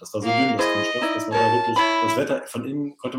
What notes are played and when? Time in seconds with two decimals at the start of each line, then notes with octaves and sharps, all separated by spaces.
0.23 A#3 F5
0.59 E4 G#4 C5 D#5
1.01 D#4 E4 D5
1.32 F#4 A#4 C#5 A5
1.76 E4 C#5 B5